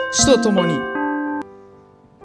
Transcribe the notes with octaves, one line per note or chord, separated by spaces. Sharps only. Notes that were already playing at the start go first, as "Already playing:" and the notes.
Already playing: C5
A#3
G4 C5
D4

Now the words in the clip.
主と共に。